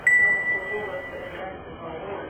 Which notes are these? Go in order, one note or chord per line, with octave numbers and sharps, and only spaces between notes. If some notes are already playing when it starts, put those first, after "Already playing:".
B6